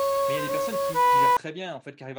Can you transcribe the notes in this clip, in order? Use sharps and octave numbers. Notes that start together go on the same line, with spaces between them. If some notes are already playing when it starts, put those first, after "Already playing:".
Already playing: C#5
C5
C#5
C#5
B4